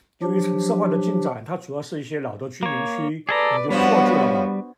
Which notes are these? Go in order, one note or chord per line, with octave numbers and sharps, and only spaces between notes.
F3 F#3 D4 G4
A#3 C#5
G#4 A4 B4 D5 A#5
F3 G3 B3 C#4 D4 F#4 C5